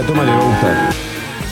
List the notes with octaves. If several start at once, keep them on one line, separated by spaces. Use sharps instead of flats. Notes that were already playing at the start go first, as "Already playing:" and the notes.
B4
G#2
G#3
C3
B2
E3